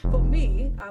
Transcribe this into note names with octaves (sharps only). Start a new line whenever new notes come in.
F1